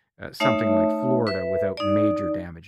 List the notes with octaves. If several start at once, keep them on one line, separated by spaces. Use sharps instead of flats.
A3 D#4 C#5 E5 A5
B4 E5
D#4 D5